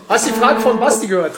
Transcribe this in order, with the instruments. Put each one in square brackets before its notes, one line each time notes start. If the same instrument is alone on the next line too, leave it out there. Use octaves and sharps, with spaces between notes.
[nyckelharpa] A3 A#3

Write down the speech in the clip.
Hast die Frage von Basti gehört?